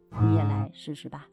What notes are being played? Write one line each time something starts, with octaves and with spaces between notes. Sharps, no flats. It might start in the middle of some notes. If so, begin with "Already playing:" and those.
G#2